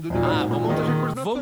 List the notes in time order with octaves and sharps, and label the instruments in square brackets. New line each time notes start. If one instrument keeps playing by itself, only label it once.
[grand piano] G#1 F#2 D#3 A#3 F#4 [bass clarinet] A#2
[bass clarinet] G#2
A#2
[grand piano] A#2 A#3 D#4 G#4 [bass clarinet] D#3
[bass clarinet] D#3